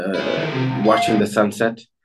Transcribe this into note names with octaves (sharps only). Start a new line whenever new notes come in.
B3 E4
D#3 F3
C3
C#2
F5
B2 D#3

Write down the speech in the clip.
watching the sunset,